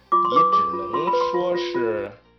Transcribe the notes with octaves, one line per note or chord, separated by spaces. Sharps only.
F4 D6
C6
B4 D6
G#4 D6
F4
F4 C6
B5
B4
C6
F4
F4
F4